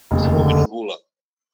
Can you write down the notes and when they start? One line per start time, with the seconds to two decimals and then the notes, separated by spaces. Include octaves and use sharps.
0.11 F1 D#2 C#3
0.32 D#3
0.43 D3